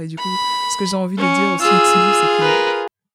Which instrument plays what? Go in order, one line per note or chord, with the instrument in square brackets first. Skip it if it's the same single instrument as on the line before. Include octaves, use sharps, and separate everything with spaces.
[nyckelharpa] B5
C#4
[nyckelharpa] F4 G#4 [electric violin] E6
[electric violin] A#4 B4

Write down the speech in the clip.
Et du coup, ce que j'ai envie de dire aussi avec ce livre, c'est que